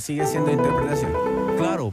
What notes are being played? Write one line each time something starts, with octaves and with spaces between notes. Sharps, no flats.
G4
C3 E3 B3 A4
B4
A4
B4
B4
A4
A4
A4
E3 G3 C4 B4
A4
B4
A4
E4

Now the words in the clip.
sigue siendo interpretación. Claro,